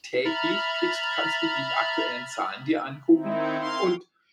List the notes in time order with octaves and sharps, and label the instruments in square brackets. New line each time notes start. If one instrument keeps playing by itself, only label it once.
[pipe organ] E5 A#5 B5 F6 A6
D#3 C4 D#4 E4
F5 C6